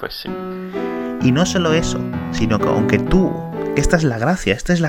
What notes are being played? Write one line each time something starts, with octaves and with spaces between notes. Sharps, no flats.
F#3
B3 E4 G4
E2
B2 F#3
E2
B2 G3 D4 G4
E3
A3 D4 G4